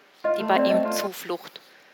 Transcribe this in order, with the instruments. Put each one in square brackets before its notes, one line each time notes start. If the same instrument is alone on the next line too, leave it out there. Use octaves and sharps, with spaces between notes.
[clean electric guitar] F4 [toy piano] D#5
[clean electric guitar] A3
[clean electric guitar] C4 [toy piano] D5
[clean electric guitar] A3 [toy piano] D#5
[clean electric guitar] F4